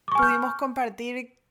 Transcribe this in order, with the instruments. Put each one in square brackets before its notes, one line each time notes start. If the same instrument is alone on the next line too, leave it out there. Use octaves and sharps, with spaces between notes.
[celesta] D6
C#6
G#5
F6
G6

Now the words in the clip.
pudimos compartir